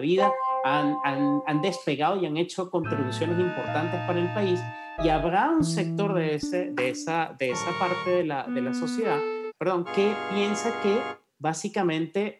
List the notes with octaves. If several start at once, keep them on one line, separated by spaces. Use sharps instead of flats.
C5 G5 C6
A2 F#3 A3 B3 A5 E6 G6 D#7
D#4 D#5 F#6
A#2 F5 A6
F#1 G4 D#5 E5 G#5
E3
D4
D#1 A1 A#4 A5 C#6
B3
A4
G2 B2 F4 G#4 C#6 F6